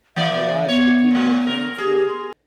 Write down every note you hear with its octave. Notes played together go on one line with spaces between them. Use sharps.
E3 A#3 D5 E5
B3 C#5
A#2 A3
A#4
G4 G#4
C6